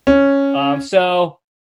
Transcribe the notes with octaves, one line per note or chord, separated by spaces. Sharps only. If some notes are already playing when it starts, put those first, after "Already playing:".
C#4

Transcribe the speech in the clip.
Um, so